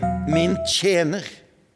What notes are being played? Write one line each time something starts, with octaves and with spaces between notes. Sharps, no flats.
E2 B2 F#3 F5
E5